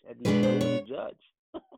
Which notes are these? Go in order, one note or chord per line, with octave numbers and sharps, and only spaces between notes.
B2 G#3 B3 D4 B4
C5
C#5